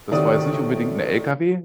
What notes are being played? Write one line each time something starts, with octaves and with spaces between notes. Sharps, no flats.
A2 C3 D#3 F#4 D5 D#6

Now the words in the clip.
Das war jetzt nicht unbedingt ein LKW,